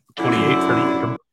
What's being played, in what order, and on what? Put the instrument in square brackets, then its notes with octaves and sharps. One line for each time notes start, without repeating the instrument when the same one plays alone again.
[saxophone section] F#2 D3 E4